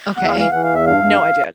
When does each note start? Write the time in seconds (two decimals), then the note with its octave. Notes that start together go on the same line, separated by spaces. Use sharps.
0.17 E2 F#5
0.25 E5
0.29 F5
0.35 E3
0.40 F5
0.52 E3 F#5
0.64 F5
0.69 E2
0.75 E5
0.86 G2 F5
1.04 G2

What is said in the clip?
okay. No idea.